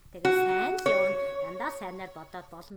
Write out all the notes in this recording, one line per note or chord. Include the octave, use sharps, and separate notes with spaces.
F#4
C#5